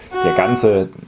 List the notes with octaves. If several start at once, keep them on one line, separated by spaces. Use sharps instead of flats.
F#4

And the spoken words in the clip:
der ganze,